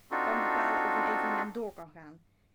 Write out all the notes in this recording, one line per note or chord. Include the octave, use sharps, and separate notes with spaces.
C4 D4 D#4 F4 F#4 A4